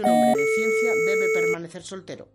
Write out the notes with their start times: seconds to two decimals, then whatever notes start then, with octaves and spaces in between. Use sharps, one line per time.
0.04 A#3 D#5 F#5
0.35 A4 C#7